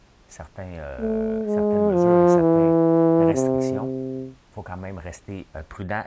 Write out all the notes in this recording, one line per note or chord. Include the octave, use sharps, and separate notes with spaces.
A3
G#3
F3
E3
C3
C3